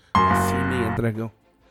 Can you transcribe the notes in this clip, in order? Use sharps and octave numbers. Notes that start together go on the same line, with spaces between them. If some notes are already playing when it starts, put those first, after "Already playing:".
F#2 C6
F#1